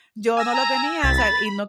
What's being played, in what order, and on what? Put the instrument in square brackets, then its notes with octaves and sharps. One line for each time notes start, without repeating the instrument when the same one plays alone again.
[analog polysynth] G#5 E6 A#6
[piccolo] A#5
[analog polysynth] C2 B6 [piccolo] A6
[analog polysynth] B5